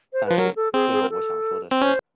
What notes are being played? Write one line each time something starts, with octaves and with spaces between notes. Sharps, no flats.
C5
F3 B4
F#3 A#4
A4
C4 G#4
G#4
A#4
A4
C4
C#4 C5